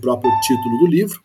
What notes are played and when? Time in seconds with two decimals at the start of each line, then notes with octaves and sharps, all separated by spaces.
0.24 A5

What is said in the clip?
próprio título do livro,